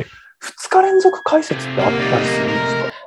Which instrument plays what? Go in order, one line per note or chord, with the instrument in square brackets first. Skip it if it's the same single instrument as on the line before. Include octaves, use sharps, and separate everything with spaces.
[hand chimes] G#6
[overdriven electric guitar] C3 A3
[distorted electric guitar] A#3 [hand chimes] G4 F#5
[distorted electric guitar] D#4 D5 [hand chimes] G4 D#5
[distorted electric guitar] A#3 A#4
A#4